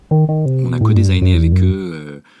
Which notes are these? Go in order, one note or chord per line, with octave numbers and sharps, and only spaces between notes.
D#3
D#3
C3
B2
A2
G2
F#2
F#2
E2
F#2